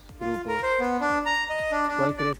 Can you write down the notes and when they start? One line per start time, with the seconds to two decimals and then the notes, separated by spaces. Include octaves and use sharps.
0.20 F4
0.48 A#4
0.63 C5
0.80 B3
1.01 D4
1.26 A#5
1.50 D#5
1.72 D4
1.88 D4
2.18 D5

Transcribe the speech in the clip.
grupos, ¿cuál crees